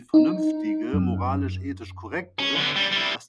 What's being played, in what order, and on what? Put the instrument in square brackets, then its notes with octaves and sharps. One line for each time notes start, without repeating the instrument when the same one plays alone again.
[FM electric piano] D#4
F#2
[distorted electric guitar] C#4
D3 B3
G3
G3 E4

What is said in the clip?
vernünftige, moralisch, ethisch korrekte, dass